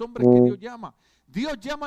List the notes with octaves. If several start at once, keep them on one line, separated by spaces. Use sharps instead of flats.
B2